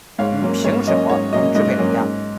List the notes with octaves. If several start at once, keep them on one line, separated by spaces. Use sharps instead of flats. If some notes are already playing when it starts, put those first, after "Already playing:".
G#2 C#5 F5
F#3 A#3 C#4
G#2 C#5
F#3 A#3 C#4 D#5
G#2 C#5
F#3 A#3 C#4 D#5
G#2 D#5
F#3 A#3 C#4
G#2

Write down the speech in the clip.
你凭什么能支配人家？